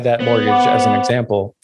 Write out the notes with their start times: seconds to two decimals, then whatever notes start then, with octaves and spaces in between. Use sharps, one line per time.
0.20 B3 C5
0.47 F#5 B5 D6
0.74 C5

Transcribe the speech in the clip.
that mortgage as an example.